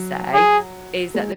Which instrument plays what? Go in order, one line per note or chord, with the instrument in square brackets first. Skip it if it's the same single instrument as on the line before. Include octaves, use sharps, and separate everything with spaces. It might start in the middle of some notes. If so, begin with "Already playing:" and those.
Already playing: [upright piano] F#3
[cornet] G#4
[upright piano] G#3